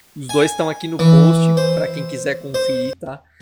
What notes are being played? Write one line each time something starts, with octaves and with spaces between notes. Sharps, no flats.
G#5
E3
C5
C5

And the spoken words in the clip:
Os dois estão aqui no post, para quem quiser conferir, tá?